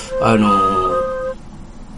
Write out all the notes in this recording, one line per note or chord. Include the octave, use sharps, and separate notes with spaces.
C5
D#6
C5